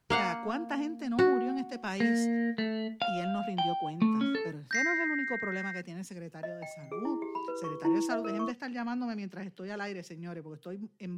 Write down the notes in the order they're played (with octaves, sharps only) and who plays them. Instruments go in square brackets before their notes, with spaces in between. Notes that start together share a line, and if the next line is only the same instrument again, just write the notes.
[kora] A#3 F5 F#5
F#4
[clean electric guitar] A#3
A3
F5
G5
A3
C#4
A4
[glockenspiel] G6 A#6 C7
[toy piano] D#5
G5
G#4
E4
G4
B5
B4
C#6
E4
E5
A#4
C#6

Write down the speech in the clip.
O sea, ¿cuánta gente no murió en este país? y él nos rindió cuentas. Pero ese no es el único problema que tiene el secretario de salud. Secretario de salud, dejen de estar llamándome mientras estoy al aire, señores, porque estoy en